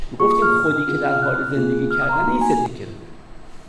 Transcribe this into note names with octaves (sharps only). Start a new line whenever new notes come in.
A#3 F4 G#4 C#6
D#6
F6
C4 F4 G#4
F6
F#6
A#3 F4 G#4
F6
D#6
A#5
C6
A#3 D#4 F#4
G#5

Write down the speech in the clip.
گفتیم خودی که در حال زندگی کردنه این سه تکه